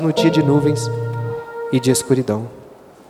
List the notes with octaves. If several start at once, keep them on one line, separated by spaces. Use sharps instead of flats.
F3 A3 A#4
D3 F3
C3 D#3
C3 D#3
A#2 D3